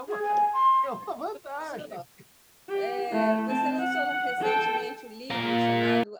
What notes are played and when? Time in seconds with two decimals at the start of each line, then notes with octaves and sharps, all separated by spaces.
0.08 G#4
0.23 G#5
0.54 C6
2.69 G4
3.10 A3 E4
3.48 C4 A5
3.80 F#5
4.41 A4 G5
5.31 A#3 F4